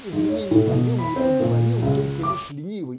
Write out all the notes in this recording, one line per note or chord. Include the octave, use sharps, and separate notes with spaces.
G#2
C#5
A2
B2
B5
C4
A#2
C#2
D6